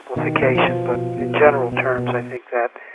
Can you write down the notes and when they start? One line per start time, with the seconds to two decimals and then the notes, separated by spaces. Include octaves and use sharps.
0.16 B2 D#3
0.42 B2
0.55 F3
0.68 B2
0.95 B2
1.20 B2
1.46 B2
1.72 B2
1.98 B2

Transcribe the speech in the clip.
oversimplification, but in general terms, I think that